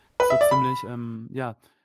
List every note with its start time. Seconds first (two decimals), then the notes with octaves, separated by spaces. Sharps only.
0.20 B4
0.30 E5
0.41 D5
0.51 B5